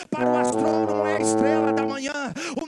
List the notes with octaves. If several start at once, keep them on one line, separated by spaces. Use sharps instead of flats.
B2
A2
G#2
A2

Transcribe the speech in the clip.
para o astrônomo é a estrela da manhã. O